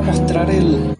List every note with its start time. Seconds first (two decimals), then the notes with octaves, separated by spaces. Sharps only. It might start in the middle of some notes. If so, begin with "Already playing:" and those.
Already playing: D#2 D#3 F#3
0.13 B3
0.35 D#2 C#3 F3
0.59 G#3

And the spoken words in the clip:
a mostrar el...